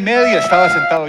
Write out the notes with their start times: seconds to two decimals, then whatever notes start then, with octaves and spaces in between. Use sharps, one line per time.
0.16 E5
0.50 F5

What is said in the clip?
media estaba sentado